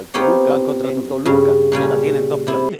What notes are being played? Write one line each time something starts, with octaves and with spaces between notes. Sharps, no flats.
B3 C4 D#4 F4 G4 C#5
G2 C#3
A#2 C#3 G3 G#5
C3 E4